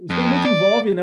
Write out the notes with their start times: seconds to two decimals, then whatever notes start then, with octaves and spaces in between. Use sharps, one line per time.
0.10 F2
0.45 D5